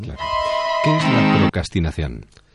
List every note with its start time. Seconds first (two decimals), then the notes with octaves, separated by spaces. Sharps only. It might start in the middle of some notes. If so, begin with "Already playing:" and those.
0.19 D#5 E5 B5 C6
1.01 D#3 G#3 C4 G5 A5 E6